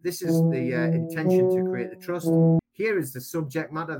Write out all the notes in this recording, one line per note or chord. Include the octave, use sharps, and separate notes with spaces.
E3
E3
F#3
E3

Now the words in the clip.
This is the uh, intention to create the trust. Here is the subject matter.